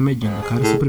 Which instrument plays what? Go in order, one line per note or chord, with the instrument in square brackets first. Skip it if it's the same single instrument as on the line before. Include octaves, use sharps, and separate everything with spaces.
[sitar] F2 B2
G#4
[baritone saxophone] A2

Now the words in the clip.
Medina. O cara super